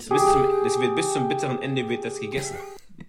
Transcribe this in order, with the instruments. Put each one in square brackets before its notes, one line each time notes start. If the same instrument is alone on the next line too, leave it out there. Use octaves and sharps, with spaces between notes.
[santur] G4 G#4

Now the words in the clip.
Das wird, bis zum, das wird bis zum bitteren Ende wird das gegessen.